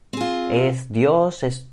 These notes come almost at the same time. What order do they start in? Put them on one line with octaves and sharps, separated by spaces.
C4 G#4 F4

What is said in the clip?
es Dios,